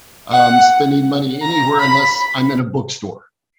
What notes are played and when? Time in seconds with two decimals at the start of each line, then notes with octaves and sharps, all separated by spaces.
0.32 F#5
1.43 A#5
1.80 B5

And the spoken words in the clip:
um, spending money anywhere unless I'm in a bookstore.